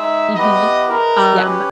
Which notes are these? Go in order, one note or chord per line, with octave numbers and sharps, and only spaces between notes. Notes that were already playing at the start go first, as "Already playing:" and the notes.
Already playing: G#3 D#4 G#4 E5
B3 E4 G4 B4 D#5
E4 G#4 A#4 B4 D#5
C#4 G4 B4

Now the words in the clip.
Mm-hmm. Um, yeah.